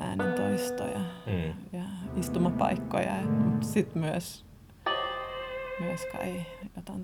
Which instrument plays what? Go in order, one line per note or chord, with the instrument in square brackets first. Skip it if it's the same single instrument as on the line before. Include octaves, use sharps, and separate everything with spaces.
[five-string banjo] B3
[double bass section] D#2 C3 E3 G#3 A3 B3
G#2 B2 D3 D#3 G#3 A3
[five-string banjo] G4 C#5 D#5 [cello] C5 [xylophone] A6 F#7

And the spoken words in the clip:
äänen toistoja Mm. ja istumapaikkoja, mutta sitten myös, myös kai jotain